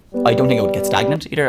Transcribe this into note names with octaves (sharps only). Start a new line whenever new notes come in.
G3 B3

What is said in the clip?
I don't think it would get stagnant either.